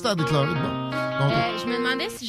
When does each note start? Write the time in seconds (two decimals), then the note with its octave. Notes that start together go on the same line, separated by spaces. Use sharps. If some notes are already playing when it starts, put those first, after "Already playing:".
Already playing: F3
0.18 A#3 C#4
0.30 D#4
0.43 C#4
0.55 C3 D#4
0.92 C#4 D#4
1.12 C#4
1.29 F3 C#4
1.48 C4
1.67 A#3 C4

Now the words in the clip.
que t'as déclaré de bon? Euh, je me demandais si